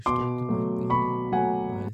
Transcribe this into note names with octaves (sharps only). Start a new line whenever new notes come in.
B2 C6 D6
F#3 A3
B2 B5 C#6
F#3 A3 F#5 G#5